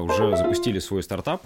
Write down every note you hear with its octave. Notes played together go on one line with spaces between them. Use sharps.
C5
G#4
E5
F4